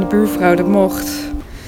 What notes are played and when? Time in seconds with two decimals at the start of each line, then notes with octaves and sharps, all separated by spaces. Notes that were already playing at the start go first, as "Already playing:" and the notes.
Already playing: D3 A#3 C4
0.10 G2
0.31 F3 A#3
0.51 G3